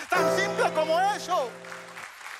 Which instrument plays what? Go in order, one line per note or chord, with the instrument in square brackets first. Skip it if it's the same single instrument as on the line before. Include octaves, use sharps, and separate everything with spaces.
[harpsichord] A#1 C3 D#4 E4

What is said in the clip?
Tan simple como eso.